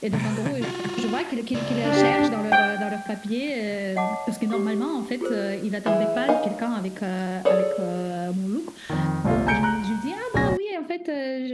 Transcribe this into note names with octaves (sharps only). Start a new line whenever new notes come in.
C3
F4 F#4
C#2 D5
D4 G4
G5
C#5 D#5 F#5 A5 D6
G4 D6
F4 G#4 A#4 C5
E3 E4 G#4
D#4 D#5 F5 G#5
G#4 A4 C#5 D5
F2 D#3
G1 C2 F4
C#2 G#5 A#5 G6 C#7 D7
A#5 F#6
D1 B1 C#4 F#4 A#6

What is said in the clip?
Et donc en gros, je vois qu'ils cherchent dans leur dans leur papier euh, parce que normalement, en fait, euh, ils n'attendaient pas quelqu'un avec euh, avec mon look. Donc je me je dis ah bah oui, en fait,